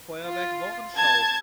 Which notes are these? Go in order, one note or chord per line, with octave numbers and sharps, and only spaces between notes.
F4
A5 G#6